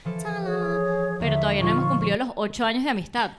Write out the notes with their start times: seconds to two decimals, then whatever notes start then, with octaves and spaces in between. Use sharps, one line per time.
0.05 E3 F3 A4
0.44 G#4 C#5
1.20 D#2 D3 E5
1.60 A#2 F3 G#3 F4 C#6